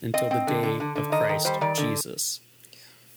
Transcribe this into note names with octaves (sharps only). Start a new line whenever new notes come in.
C4 D#5
C4
D3
D3
D3
D3
D#3 D#5
D#3
G3 C5
D#3 D5
D3